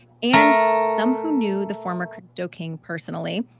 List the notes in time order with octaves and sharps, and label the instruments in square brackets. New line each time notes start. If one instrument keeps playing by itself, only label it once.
[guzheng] A3 A#4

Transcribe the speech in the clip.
and some who knew the former crypto king personally.